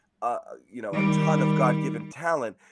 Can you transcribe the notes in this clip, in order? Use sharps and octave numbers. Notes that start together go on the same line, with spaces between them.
D#3 G3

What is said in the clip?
uh, you know, a ton of God-given talent,